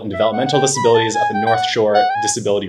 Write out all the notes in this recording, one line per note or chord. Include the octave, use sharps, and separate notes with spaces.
E5
F#5
F#5
G5
B5
A#5
A5
G#5
G5
G5
F#5
F#5
G5
G#5